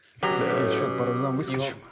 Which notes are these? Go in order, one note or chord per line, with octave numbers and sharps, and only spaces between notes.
B2 F#3 C#4 G4